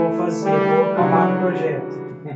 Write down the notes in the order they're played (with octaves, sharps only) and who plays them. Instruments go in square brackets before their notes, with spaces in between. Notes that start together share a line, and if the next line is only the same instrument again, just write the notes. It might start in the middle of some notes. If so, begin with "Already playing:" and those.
Already playing: [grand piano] E3 A3 E4
[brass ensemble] G3
[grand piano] C#3 E3 G3 D4 F#4 [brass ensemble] F#3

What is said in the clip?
vou fazer? vou acabar com o projeto.